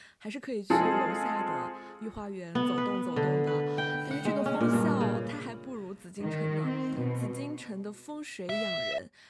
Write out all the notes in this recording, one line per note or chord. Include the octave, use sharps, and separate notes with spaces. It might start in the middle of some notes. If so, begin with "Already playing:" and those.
F3 G#3 C4 F4 G#4 A4
B3
B4
D3
B4
G5
F#5
G#3
C#4
A#2
G2
C#3
D#3
C4
B2
E5